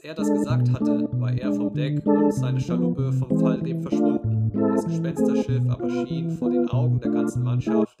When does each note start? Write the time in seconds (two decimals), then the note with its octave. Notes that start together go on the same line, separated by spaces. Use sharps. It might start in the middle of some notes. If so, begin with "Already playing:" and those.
0.19 G#3 D4 A4
0.50 B2
0.80 A3 D4
1.13 B2
1.43 G#3 D4
1.74 D3
2.06 G#3 D4 A4
2.37 C3
2.68 F3 B3
2.98 C3
3.30 E3 G#3 C4
3.61 E3
3.92 A3 D4 F4
4.24 A2
4.54 G#3 C4 E4 A4
4.86 E3
5.17 A3 C4 G#4
5.49 B2
5.80 B3 F4
6.10 E3
6.42 B3 F4
6.73 B2
7.05 A3 D4 F4
7.35 B2
7.66 A3 E4 G#4